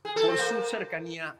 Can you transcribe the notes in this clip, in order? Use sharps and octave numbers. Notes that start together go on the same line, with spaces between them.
G#4
A4
C4
A#3